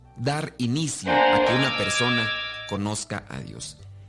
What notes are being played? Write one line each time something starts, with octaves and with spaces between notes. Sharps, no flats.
A#3 D4 C5 F#5 G#5 A#5
D#5 D6 E6 F6 G#6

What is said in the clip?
dar inicio a que una persona conozca a Dios.